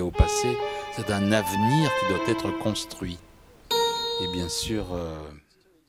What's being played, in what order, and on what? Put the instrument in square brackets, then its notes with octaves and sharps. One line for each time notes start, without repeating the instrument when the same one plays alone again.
[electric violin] G#4
D5
D5
A5
C5
E4
[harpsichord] A#4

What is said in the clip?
au passé, c'est un avenir qui doit être construit. Et bien sûr, euh,